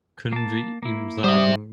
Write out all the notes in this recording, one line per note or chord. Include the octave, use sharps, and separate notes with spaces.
A#3 A5
A#3 E4
G3 G4 C5 E5 D#6